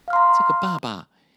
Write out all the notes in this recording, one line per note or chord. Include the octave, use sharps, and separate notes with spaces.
F5 A#5 C6 F6